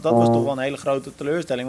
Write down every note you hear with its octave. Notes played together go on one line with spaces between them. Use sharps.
A#2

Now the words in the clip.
Dat was toch wel een hele grote teleurstelling.